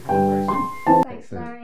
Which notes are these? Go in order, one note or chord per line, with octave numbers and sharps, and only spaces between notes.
G2 D3 G3 G5
C6
E3 C4 A5